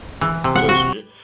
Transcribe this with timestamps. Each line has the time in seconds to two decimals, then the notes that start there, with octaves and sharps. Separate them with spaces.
0.21 E3
0.44 C3
0.56 F#5
0.69 F#4